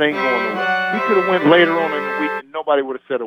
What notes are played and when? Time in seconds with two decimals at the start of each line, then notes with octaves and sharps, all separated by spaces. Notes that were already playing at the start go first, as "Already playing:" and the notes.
0.11 G3 C5 E5
0.53 F#3 D5 F#5
0.93 G3 C5 E5
1.34 B4 D5
1.74 A4 C5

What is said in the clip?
It ain't going nowhere. He could have went later on in the week, and nobody would have said a